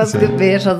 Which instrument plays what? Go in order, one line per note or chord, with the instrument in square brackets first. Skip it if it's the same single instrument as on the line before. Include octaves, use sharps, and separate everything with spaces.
[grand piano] C3 [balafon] A#3 G#4 C5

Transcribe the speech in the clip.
hast sein? mir schon